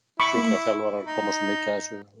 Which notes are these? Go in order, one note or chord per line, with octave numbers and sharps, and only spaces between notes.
E4 B5 C#6 D6
D#4